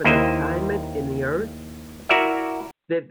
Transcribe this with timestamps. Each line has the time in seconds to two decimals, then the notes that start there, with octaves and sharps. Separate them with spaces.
0.04 D#2 A#3 E4 C5 D#5 E5
2.09 E4 F#4 A#4 D5 E5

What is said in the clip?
an assignment in the earth, that